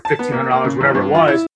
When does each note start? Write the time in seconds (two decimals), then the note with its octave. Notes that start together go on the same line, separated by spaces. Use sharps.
0.05 A5
0.19 B3
0.32 A#3
0.51 A#3
0.64 C#3
0.81 A1
0.95 G2
1.15 F4
1.28 E4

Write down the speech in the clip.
fifteen hundred dollars, whatever it was.